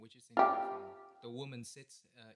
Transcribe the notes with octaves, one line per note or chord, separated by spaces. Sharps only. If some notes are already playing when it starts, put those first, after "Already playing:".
F4 G4